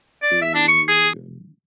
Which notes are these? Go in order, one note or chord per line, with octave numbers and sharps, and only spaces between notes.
D5
E5
D4
C#6
G#4